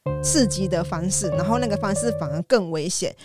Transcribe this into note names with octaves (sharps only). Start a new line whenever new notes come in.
D2 D3 C5
D5
F#2 D#3 C#5
D5